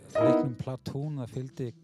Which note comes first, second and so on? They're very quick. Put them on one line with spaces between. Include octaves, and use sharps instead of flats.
D#5 A#4 E4 D#4 B3